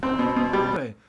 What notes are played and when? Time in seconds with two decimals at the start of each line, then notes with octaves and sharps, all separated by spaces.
0.03 C4
0.19 B2
0.36 B2
0.53 G3